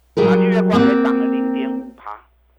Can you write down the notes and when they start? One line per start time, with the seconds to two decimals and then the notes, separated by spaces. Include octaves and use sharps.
0.17 F#3 G3 G#4 A#4
0.73 A#3 C4 F#5